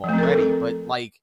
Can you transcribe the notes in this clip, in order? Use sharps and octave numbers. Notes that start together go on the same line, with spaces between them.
F3 A3 C4 A4 A#4